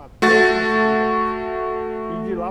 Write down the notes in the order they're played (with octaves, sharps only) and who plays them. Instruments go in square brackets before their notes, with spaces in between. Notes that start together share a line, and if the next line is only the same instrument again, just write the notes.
[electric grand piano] A3 F#4 C#6 A6